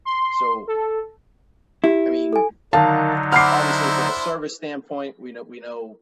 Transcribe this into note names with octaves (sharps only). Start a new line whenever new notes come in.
C6
A4
E4 G4
A4 G#5
D3 D#3 F#3 D#4 F5 A5
D4 E4 C5 F#5 B5 D6 F6 C7